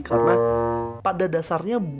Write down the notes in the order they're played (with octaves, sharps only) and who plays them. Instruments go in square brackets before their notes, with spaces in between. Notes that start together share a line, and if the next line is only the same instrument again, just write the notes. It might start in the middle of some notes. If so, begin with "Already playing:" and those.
[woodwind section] A#2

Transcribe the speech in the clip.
Karena pada dasarnya